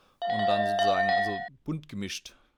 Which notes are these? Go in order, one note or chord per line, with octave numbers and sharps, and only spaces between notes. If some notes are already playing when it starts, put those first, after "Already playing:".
F5
F#5
F5
D#5
F5
F#5